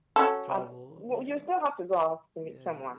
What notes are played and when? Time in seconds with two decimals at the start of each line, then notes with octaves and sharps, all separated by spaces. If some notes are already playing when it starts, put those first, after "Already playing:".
0.16 F#3 C#4 A4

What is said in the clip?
Travel Uh, well, you still have to go out to meet yeah, someone.